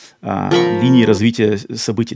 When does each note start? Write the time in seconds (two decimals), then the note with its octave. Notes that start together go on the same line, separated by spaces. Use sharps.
0.51 F3 A#4 B5 C#6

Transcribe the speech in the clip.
а, линии развития событий.